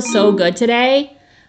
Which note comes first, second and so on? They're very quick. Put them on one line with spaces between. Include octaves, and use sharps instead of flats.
A#3 D#4 G4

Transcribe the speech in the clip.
so good today."